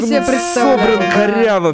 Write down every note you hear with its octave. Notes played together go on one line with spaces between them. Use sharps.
F4
A#3 F4
F#4
F#4 A#4
A#3 F4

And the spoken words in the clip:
себе представлял. Собран коряво,